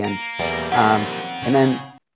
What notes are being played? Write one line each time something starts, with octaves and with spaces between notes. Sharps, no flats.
F5 A#5
E2 G3 A#3 D5
D#3 C4 C#4 D5 F5 F#5
C#3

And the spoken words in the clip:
And um, and then